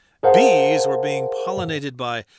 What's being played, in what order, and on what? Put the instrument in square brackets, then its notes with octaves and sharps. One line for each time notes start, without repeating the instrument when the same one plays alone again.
[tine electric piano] G#4 A#4 C5 F5 F#5 A5